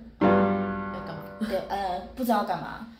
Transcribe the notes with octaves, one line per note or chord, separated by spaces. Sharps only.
G2 F#3 G3 B3 F4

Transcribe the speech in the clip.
哦，要干嘛？对，呃不知道干嘛。